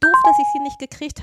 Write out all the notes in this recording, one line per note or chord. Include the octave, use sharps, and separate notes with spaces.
G6
C6
G#5